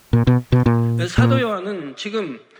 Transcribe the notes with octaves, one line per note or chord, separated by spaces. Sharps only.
A#2
B2
B2
A#2
A#2